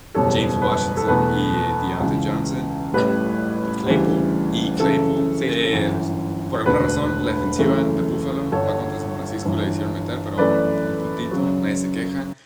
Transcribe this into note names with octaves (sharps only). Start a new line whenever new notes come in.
F#1 E2 B2 G3 A4 C#5
B4
A4
E2 B2 A3 B4
C#2 C#3 E3
A1 A2 G3 B4
D2 C#3 E3 G3
F#2 C#3 E3 A3 A4
G1 F#2 E3
E1 D2 D3 B4
F#2 C#3 E3 A3
G1 G2 D3 A4 C#5
G1 G2 E3
F#2 E3 A3 B4 D5
F#2 C#3 F#3